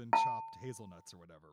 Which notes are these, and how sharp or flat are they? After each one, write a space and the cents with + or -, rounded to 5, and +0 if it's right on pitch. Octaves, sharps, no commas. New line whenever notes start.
A5 +35